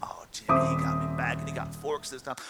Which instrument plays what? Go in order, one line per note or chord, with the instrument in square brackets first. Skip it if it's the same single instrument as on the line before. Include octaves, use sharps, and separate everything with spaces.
[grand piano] D#1 C4 E5 D6 D#6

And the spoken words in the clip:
Oh, Jimmy, he got me back and he got forks this time.